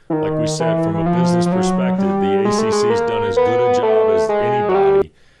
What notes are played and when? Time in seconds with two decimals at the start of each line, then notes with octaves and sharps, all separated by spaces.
0.10 E3
0.13 D#3
0.60 E3
0.94 E3
1.06 F3
1.46 F3
1.52 F#3
1.98 G3
2.45 G#3
2.58 A3
2.72 G#3
2.90 A#3
3.37 B3
3.83 A3
4.29 G#3
4.69 F#3
4.75 G3